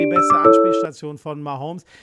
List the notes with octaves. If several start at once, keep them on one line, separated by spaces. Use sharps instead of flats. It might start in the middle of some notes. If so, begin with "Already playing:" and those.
Already playing: D4 G4 D5 D7
E6
D6
E4 A4 C#5 E6